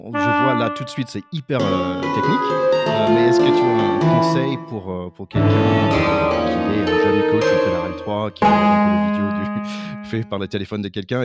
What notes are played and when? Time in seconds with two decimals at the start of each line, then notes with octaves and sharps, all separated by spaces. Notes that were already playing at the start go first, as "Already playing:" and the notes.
0.14 D4
1.59 C#4
2.03 B4
2.23 G#4
2.50 C5
2.72 A#5
2.86 A3
3.07 F4
3.39 D4
3.54 G5
3.79 C#4
4.01 E3
5.35 G#2 D3 E3 C#4 A4
5.91 E2 D#3 G3 G#3 D4 D5 D#6
6.31 F3 A#3 C#4 D#4
6.87 A4 A#4
7.41 D4 C5 C#5
8.42 G#3 G#4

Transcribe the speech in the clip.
je vois là tout de suite, c'est hyper euh, technique. Euh, mais est-ce que tu as un conseil pour euh, pour quelqu'un qui est jeune coach en Fédéral 3, qui regarde un peu le vidéo du fait par le téléphone de quelqu'un?